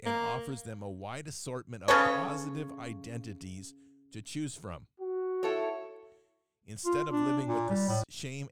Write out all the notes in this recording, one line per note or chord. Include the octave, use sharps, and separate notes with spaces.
A#3
C#3 A4 B4 C#5
F#4
E4 A4 C#5
F4
D4
A#2
G3
A2